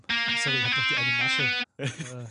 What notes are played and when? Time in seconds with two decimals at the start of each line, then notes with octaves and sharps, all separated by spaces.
0.10 A#3
0.28 A#3
0.47 B3
0.65 B3
0.72 C4
0.97 C#4
1.21 C4
1.39 B3